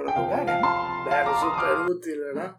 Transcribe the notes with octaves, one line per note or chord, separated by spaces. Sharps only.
G5
C3 F3 C4 F5
F5 A5
A5 C6
F5 A5
A#5 D6
C6 D#6
D#6
D6 F6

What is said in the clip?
los lugares, ¿no? Pero súper útil, ¿verdad?